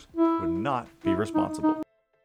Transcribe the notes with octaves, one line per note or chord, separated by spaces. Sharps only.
E4
E4
D#4
D#4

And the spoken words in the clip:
would not be responsible.